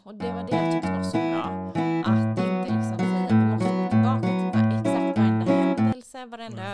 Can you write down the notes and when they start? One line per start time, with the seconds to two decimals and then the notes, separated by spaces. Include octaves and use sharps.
0.20 F#2
0.51 E3 B3 E4
0.83 F#2
1.13 E3 B3 E4
1.44 F#2
1.75 E3 B3 E4
2.06 A2
2.37 F#3 B3
2.68 A2
2.99 F#3 B3
3.29 A2
3.60 F#3 B3
3.91 A2
4.23 F#3 B3
4.53 A2
4.85 F#3 C#4 E4
5.16 A2
5.46 F#3 C#4 E4
5.77 A2